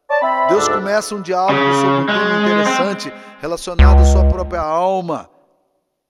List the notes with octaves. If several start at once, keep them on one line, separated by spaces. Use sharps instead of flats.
C#5 D5 A5
C4 E5 B5
D2 G#2 D4 E6
C#3
G#3
C4
C#2